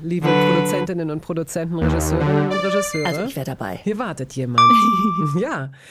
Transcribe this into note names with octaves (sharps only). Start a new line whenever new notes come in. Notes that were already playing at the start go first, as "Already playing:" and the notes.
D3 F#3 B4
D#2
D3
D5
C7
D6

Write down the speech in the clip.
liebe Produzentinnen und Produzenten, Regisseurinnen und Regisseure. Also ich wäre dabei. Hier wartet jemand. ja.